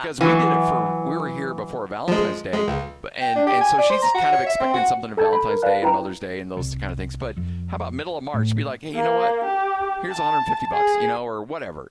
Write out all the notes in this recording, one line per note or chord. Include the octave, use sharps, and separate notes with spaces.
E3 F#3
F3 G#3
G#3
C#2
G5
D4
G4
G#5
D5
C5
A#5
F#4
C#5
E5
C4
F#4
A4 A5 G6 G#6
B5
A#4
B4 D5 F5 A5 F#6
E4 B4 G5 A#5
C2
F2
A2
A#3
G4
A5
G#4